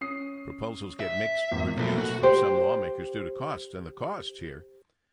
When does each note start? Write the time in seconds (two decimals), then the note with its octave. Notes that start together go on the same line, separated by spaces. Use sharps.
0.01 C#4 D#6 C7
1.00 E5
1.51 G#1 E2
1.77 B1 F3 A3 A#3
1.99 F#4
2.23 G4 C5